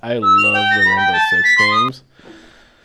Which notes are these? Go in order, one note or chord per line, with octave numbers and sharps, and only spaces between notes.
E6
F7
G5
A#6
B5
G5
A5
A6
B6
C6
D#6